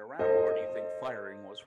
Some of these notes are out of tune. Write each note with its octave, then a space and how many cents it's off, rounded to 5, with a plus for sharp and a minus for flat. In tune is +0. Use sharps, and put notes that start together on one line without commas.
A4 +40 C5 +20 D#5 +0